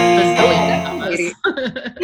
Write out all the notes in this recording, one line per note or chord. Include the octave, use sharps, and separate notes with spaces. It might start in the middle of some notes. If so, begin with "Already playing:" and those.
Already playing: A#2 F3 A#3 F4 C#5 F5
F2 C#3 A3 C4